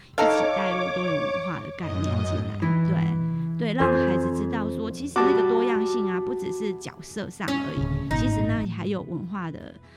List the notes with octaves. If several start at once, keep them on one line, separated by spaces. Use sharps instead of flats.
D#4 A4 C#5 F5 D6
F#2 D#5
E3
F2 C5 G#5
G3 F#4 A5 D6
C#4
D1 C#3
G#1 D#4